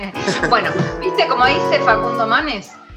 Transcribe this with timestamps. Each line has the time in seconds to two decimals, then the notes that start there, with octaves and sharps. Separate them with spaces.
0.14 C#2 B3 G#4
0.62 E3 F3 A4 D5
1.01 B5
1.43 A2 C#3 F#3 A#4
1.76 C#6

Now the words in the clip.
bueno, viste como dice Facundo Manes,